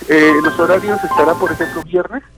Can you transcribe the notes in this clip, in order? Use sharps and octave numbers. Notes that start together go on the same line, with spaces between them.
D6
C6
G6
F6
G5
C6
A5
G6
A6